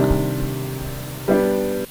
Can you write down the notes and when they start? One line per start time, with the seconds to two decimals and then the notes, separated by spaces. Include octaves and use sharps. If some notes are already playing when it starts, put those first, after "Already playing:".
Already playing: C3 D#3 G3 D4
1.28 G3 B3 D4